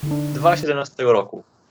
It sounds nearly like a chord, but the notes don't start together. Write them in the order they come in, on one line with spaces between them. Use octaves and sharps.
D3 D#4 D4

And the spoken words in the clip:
2017 roku.